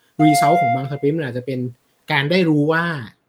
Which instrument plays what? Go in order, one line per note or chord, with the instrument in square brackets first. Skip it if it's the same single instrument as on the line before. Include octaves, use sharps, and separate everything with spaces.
[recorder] F5